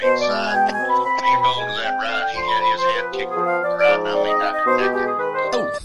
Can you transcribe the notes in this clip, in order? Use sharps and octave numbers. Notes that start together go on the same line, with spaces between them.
B2 C5
D5
G#3
G#5
B2 G5
G#5
C4
B5
C4 B5
B5
B2
B5
G#3 G#5
C4 G5
D3 F5
G5
F3 C6
B5
C4 B5
C5
F3
B4
B3 G4
G#4
F3
F5
F3 D5
D5
G#2
C4 D5
D#5
D#4 F5
D#5
B2 C5
G4
G#3 G4
G#4
D#3 B4
C5
G2
D5